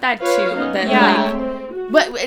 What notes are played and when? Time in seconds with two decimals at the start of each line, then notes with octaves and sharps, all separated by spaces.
0.20 F4 B4 C#5 F5
0.53 B3 C#4 D#4
0.86 G#3 A3 D4 C#5 E5 G5
1.29 C4
1.73 F#4